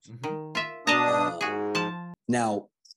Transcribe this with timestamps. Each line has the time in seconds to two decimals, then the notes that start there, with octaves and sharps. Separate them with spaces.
0.24 D#3
0.55 F4 E5
0.87 B2 D4 D#5 A5 A#5 D#6
1.41 G#2 F#4 G#4
1.75 F3 A5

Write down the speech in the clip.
Mm-hmm. Um, now